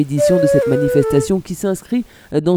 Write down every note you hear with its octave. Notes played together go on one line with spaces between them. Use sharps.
D5
C#5
A#4
B4
A4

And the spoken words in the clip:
édition de cette manifestation qui s'inscrit dans